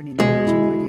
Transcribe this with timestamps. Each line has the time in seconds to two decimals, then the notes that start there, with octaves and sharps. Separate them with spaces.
0.20 B2 G#3
0.47 E4